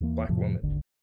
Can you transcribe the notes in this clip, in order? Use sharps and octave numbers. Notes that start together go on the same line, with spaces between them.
D#2 E3 A#3
F2 A2 C3 F3
D#1 G#1 D3